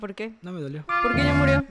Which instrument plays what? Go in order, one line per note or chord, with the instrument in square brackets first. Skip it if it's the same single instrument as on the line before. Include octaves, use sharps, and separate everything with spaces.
[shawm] F4 [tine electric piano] D6
[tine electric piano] E2 D3 A3 [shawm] F4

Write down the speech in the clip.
¿Por qué? No me dolió. Porque ella murió.